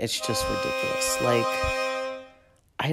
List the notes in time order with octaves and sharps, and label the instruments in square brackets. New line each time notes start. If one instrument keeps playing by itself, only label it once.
[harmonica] C4 D#5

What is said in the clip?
it's just ridiculous. Like I